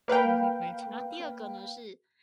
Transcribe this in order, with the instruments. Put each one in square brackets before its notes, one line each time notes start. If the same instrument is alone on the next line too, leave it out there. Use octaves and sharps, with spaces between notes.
[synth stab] A#3 B4 F5 G5